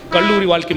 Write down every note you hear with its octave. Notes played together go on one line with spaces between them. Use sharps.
E4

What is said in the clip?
கல்லூரி வாழ்க்கை